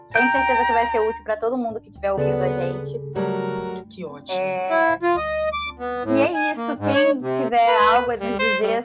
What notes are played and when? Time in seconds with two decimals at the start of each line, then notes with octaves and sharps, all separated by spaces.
0.15 G5 A#5
2.17 C#3 B3 G#4 A4 D5 A5
3.16 F#3 G3 A3 F#4 A#4 C#5
4.70 E4
5.03 F4
5.17 D#5
5.53 D6
5.79 B3
6.04 A2
6.34 G#5
6.57 A#3
6.79 G#2
6.94 C#5
7.22 C3
7.68 B4
8.18 G3
8.39 C5
8.63 G3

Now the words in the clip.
Tenho certeza que vai ser útil para todo mundo que estiver ouvindo a gente. Que ótimo. É... E é isso. Quem tiver algo a nos dizer